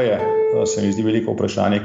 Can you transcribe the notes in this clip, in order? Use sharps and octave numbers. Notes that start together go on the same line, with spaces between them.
A4